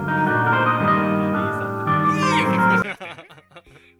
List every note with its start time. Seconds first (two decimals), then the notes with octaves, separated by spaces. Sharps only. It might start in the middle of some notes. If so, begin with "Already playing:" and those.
Already playing: G2 D3 F#3 A#3
0.08 D#4
0.26 A#2 A3 D4 F#4
0.40 D#4
0.47 A#4
0.53 C5
0.66 D#5
0.80 G2 D#3 G3 A#3
0.88 D#5
1.33 A2 G3 D4
1.86 G2 D#3 G3 D4 D5
2.05 D5
2.23 C5
2.32 A#4
2.40 A2 F#3 A3 C4 C5
2.55 C5
2.58 A#4